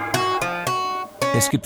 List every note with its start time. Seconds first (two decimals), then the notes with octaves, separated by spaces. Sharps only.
0.14 F#4
0.42 F3
0.67 F#4
1.22 C#4